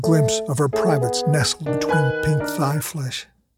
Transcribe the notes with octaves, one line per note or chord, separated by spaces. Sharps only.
A3
A3 G#4
B3
D#3 D4
B4 G#5 F#6
D4 A#4